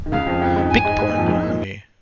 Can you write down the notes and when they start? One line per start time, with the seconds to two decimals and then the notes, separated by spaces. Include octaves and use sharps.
0.06 D#3
0.12 C#2 C#3 F5
0.27 F2 F3
0.41 F2 F3
0.56 G#2 G#3
0.70 G#5
0.84 G#2 G#3
0.99 G#2 G#3
1.09 D#2 D#3
1.18 F2 F3
1.28 G#2 G#3
1.43 A#2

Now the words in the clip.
Hm. Bigpoint, oder? Nee.